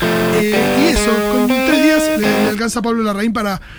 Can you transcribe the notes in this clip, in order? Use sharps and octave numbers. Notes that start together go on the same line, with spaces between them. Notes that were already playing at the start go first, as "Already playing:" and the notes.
F3 A3
G3 B3
G#3
C4
D#4
G#3 C4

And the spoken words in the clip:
Eh, y eso, con tres días le, le alcanza a Pablo Larraín para